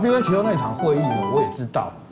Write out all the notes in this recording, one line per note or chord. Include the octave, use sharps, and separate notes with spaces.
F#3 E6
E6
C2 D6
C3 B5
B5
C4 A5
F#3 F#5
D4 E5
A5
G5
G3
B5
A5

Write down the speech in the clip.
WHO 那场会议哦，我也知道，